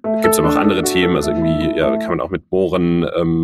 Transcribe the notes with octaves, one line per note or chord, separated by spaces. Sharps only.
A3
A4
D4
A4
F#4
A4
A3
E4
E4
A3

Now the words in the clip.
Gibt es aber auch andere Themen, also irgendwie ja, kann man auch mit Mooren, ähm,